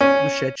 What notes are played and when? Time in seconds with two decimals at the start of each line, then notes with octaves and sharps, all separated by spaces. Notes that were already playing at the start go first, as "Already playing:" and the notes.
0.01 C#4